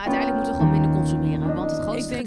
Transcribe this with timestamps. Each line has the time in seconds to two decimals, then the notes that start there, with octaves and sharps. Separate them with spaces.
0.06 A#3 B3 C#4 F4 G5
0.60 D#2
1.44 D4 D#5